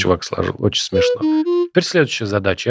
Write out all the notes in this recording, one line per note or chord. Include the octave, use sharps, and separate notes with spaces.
B4
D#4
F4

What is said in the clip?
чувак сложил. Очень смешно. Теперь следующая задача.